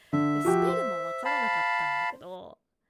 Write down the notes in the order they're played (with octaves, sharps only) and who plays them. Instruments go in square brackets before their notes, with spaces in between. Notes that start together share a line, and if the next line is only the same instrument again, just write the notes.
[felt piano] D3 [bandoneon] E5
[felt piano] F3 F#4 G4
C5
[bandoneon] F5 A5 B5